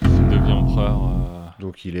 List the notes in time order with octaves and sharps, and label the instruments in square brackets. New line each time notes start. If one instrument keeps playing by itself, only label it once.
[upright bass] F1 B1